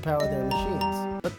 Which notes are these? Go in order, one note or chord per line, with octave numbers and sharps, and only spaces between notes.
G3 D#5
A#5
A#5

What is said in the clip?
power their machines. But